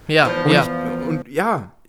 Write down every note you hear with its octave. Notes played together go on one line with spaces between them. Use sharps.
E2 F3